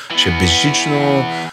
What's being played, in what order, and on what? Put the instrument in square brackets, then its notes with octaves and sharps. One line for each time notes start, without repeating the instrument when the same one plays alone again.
[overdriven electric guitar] E3 B3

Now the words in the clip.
ще е безжично.